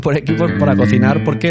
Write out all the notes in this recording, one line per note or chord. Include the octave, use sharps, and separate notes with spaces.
A2
F#2
G2
G#2
A2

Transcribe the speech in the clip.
por equipos para cocinar porque